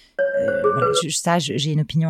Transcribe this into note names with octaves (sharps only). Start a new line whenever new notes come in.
C#5
C5
G#4
B4